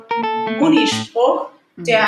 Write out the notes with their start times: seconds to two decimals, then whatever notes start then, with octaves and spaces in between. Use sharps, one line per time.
0.11 A#4
0.23 A4
0.47 A3
0.62 E3
0.77 A4
0.92 A2